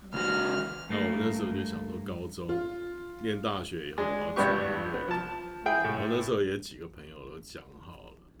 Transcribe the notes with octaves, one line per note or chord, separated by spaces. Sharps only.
C#2 F#4 F6
G2 A3 A#3
F4
G#3 D4
G#1 G2 G3 B3 G4 C#6
B3
F3 A5
E4 G#4 G5
A2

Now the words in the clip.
嗯，那我们那时候就想说，高中念大学以后，我要组一个乐团。哦，然后那时候也几个朋友都讲好了。